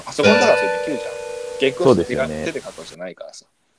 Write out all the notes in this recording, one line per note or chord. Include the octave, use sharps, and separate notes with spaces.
A#4 B4 D5 G5 A5